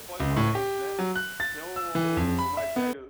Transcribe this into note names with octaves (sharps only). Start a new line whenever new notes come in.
C#2
A2
G4
F#3
F#6
A6
E6
E3
F2
B5
E5
B3